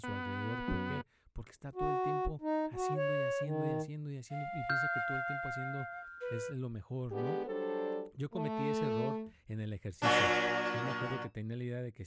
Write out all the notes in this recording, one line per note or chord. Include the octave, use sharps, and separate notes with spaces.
B3
F#2
F#4
D#4
F#4
C#5
D#3
F5
F6 G6
B4
D3 G#3 B3 G4
F#3 G3 D4 A4 C5
A3
A#2 F#3 D4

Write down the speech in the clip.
su alrededor. ¿Por qué? Porque está todo el tiempo haciendo y haciendo y haciendo y haciendo y piensa que todo el tiempo haciendo es lo mejor, ¿no? Yo cometí ese error en el ejercicio. Yo me acuerdo que tenía la idea de que